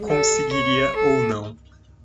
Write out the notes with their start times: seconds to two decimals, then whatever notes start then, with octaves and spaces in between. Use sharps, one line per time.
0.09 A4
0.52 C#5
0.96 A4